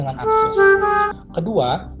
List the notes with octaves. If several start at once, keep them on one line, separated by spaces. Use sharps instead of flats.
A4
G4
G#4